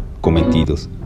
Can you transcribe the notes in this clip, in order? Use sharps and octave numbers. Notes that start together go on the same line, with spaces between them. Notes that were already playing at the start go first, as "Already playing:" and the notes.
G2 E3 B3
C#4
B2 B3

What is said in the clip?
cometidos,